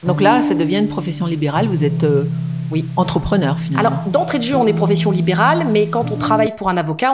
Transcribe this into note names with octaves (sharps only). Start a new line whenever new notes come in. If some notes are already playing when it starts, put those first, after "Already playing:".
D3 G3 D4
C3 E3 G3 C4
E3 A3 E4
E3 A3 E4
B2 B3 D4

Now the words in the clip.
Donc là, ça devient une profession libérale. Vous êtes oui. Entrepreneur, finalement. Alors, d'entrée de jeu, on est profession libérale, mais quand on travaille pour un avocat,